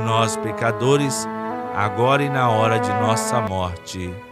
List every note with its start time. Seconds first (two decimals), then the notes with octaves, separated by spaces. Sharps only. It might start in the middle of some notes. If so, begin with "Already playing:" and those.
Already playing: A3
0.44 G#3
0.97 A3
1.51 B3
3.08 A3